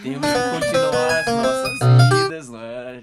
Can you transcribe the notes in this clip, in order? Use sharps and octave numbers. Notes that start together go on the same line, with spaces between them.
D4
B3
D5
C4
B3
G#5
A#3
C4
D#6
B1
F5
G4